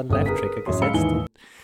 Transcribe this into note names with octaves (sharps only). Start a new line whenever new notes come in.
G1 C#3 C#4 A4 D#6
G#4 A#4 B4 B6
A1 F#2 F#3 C#5 C6
G#3 F5 B5 E6 C#7 G7
D#2 G#2 E3 G#5 G7